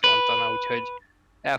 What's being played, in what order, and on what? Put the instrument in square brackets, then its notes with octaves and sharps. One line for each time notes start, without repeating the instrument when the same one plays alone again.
[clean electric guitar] B4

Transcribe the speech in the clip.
rontana, úgyhogy el